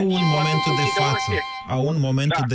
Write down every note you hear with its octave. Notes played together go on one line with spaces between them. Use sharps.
G5 C6